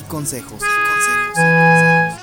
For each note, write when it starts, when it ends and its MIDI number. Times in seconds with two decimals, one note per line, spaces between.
0.63 1.30 68
1.36 2.11 52
1.36 2.14 80